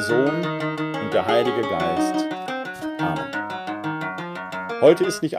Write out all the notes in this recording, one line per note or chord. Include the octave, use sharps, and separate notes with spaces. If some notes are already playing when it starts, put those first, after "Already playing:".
Already playing: G#3
D#3
D#4
D#3
D#3
D#3
C#4
F#3
G#4
C#4
C#4
F#3
D#4
D#4
F#3
C4
F#3
D#4
D#3
C#4
G#2
F#3
G#2
D#3
F#2
F3
F#2
F#2
A#3
F#2
G#3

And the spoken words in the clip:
Sohn und der Heilige Geist. Amen. Heute ist nicht